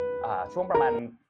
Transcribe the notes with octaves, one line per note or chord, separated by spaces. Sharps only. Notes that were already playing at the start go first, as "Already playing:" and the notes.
Already playing: B4
A#4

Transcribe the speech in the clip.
อ่าช่วงประมาณ